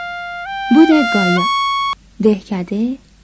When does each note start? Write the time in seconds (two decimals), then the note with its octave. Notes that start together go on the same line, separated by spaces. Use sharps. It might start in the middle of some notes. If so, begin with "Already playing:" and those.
Already playing: F5
0.46 G5
0.91 F5
1.38 C#6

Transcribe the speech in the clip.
بود گایا. دهکده